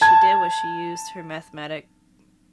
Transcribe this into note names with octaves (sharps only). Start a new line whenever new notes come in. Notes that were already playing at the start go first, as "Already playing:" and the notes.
A5 G#6